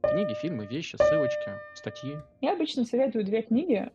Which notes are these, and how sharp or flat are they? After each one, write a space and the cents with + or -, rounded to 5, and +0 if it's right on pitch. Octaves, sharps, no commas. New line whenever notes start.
D5 +45
D5 +30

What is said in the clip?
Книги, фильмы, вещи, ссылочки, статьи? Я обычно советую две книги.